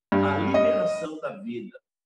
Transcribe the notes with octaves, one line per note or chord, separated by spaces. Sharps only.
G2
D#5